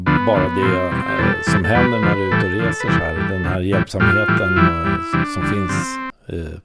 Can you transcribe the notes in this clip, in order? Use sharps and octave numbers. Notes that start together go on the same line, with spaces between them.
D2 D3 F3 B3
D2 D3 F3
A2 F3 C4
E2 B2 G3
G4
E2 B2 G3 A4
E2 C3 E3 G3
A4
E2 B2 G3 B4
F2 D3 F3
A2 E3 G3 A4
E2 D3 F3
B4
E2 C3 E3 G3 A4
G2 E3 G3
D2 C3 F3
A2 E3 G3
A2 G3 F4
A2 E3 G3
F2 E3 G3 E4
G2 E3 G3
E2 C3 E3 G3 D4
E2 D3 G3
G2 D3 F3 C4